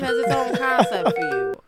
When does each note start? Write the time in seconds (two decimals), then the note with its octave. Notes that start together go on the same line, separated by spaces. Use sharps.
0.08 A#4 F#6
0.23 F5
0.39 B4
0.54 B4
0.70 F5
0.85 B4
1.00 A#4
1.16 F#5
1.22 F#6
1.31 G4 G6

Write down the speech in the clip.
has its own concept for you.